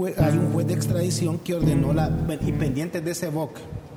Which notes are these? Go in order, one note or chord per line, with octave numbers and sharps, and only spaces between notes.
A2 D3 D#3
D#1 D#2 C#3 E3
A1 D3